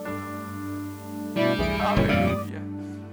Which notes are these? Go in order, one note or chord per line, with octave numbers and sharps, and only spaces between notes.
B2 G3 E4 D5
B1 E2 E4 G#4 D7
G#3
F#1 A#2 G#3 C#5 C#7
F2 A#2 C#3 D5 E5 F5
D6 D#6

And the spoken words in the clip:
Aleluya.